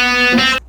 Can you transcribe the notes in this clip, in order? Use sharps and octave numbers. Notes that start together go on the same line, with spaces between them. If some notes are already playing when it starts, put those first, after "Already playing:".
Already playing: B3
C4